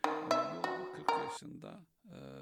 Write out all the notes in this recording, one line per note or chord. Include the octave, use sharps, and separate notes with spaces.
D#3
E5
F#4
A#4